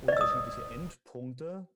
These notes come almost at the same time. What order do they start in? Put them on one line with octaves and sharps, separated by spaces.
D5 D#5 E6 D#6